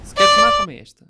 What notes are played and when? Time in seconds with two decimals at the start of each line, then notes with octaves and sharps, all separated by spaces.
0.18 D5